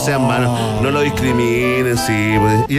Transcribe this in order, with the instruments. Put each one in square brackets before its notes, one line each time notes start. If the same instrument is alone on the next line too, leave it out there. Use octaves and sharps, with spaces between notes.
[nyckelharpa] B3 [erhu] A4
[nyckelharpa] A3 [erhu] G4
[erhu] A4
B4
[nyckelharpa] B3 [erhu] D5
[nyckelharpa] E4 [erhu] G5
[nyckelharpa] A4 [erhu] A5